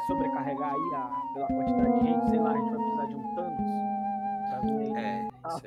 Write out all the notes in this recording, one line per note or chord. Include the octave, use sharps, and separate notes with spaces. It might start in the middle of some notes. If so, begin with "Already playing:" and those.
Already playing: A#5
C#4
C4
G#5
C#6
C#6
C6
B5
B5
A#5
F5
C4
B3
B3
A#3
A#3 G5
G#5
A3
G#5
B5
A#5
A5
A#5
A5
A5
G#5
G5
G#3
G#5
A3 G5
F#5
G#5
G#5